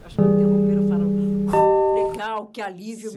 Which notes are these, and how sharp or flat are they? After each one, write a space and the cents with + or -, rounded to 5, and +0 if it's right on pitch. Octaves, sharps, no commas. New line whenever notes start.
E3 -20 G3 +0 G#4 +0
G4 -15 D#5 -20 A5 +40